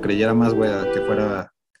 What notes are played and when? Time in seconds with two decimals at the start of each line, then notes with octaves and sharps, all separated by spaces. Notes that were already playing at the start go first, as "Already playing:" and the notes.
Already playing: E3 B3 D4 E4 A4
0.49 D4 G4
0.81 G4 B4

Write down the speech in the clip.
creyera más, güey, a que fuera